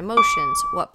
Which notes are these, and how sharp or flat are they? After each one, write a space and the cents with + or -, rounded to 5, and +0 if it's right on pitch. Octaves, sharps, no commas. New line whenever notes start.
D6 -25